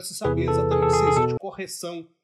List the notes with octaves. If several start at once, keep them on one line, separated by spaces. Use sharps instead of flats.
E2 C3 E3 G#4 B4
A4
G#4
A4
G#4
G#4
B2 A4